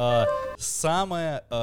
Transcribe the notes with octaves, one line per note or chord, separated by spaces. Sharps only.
D5
C5